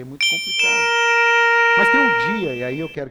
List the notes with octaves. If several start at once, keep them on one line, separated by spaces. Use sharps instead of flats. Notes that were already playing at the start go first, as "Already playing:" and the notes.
D7 G7
A#4 E7